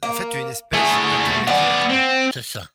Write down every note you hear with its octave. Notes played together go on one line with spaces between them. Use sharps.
A#3
A3 E4 F#4 G#4
B3 D5 F#5
C4